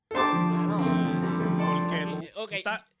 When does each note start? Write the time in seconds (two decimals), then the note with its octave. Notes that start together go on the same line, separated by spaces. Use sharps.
0.11 A4
0.14 D4 G4 C5 A5 D6
0.32 F3
0.50 D3
0.68 F3
0.79 C4
0.86 F3 A3
1.05 F3
1.23 D3 G3
1.40 F3 A3
1.59 A4 D5 A5 C6